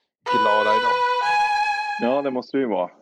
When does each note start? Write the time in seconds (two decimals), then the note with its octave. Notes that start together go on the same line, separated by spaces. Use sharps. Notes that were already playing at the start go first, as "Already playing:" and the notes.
0.26 B4
1.24 G#5